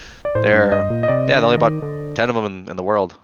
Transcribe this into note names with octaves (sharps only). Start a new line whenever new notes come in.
D5
A2 C5
G2
G2 D#5
A#2
D#5
C3 D5
D3
D#3
D3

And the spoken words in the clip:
they're yeah, they're only about ten of them in, in the world.